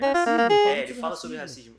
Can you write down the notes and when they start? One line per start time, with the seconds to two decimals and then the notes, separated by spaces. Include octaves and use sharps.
0.02 C#4
0.14 F4
0.26 A#3
0.38 A#3
0.50 G#4